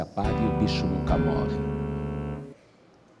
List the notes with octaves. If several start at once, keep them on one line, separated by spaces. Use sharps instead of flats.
D2 F3 G3 B3
C#3 F3 A#3
G#3